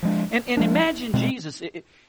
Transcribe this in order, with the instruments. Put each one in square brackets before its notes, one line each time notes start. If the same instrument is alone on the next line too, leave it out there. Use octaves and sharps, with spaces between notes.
[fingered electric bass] F3 G#3 D4
F3 G#3 D4
B2 G#3 C4